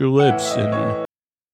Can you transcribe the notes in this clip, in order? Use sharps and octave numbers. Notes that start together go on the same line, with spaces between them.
F#5
A2 E3 E5
E5
D#5
A2 E3 C#5